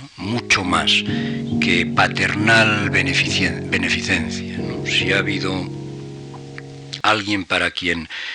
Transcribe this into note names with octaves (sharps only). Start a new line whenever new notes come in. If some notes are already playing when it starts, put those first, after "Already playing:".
G#2 G#3 F#4
G#2 G#3 F#4
D#2 C#3 F#3 A#3
D#2 C#3 F#3 A#3
C#3 F#3 A#3
C#3 F#3 A#3
F#1 F#2 C#3
F#1 F#2 C#3
F#2 F#3 A#3
F#2 F#3 A#3
C#2 C#3 F#3 D#4 A#4
C#2 C#3 F#3 D#4 A#4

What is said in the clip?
mucho más que paternal beneficencia, si ha habido alguien para quien